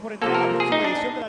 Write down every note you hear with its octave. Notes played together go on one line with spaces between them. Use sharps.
C3 F3 A#3 A4
A#4
G#4
D#4
D4